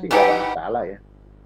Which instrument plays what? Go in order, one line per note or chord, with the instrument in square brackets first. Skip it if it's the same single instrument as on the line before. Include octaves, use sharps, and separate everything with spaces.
[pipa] E3 G3 D#4 G4 [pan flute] F#5